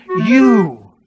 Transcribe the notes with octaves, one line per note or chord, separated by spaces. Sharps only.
F#4
A3
C5
G4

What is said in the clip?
you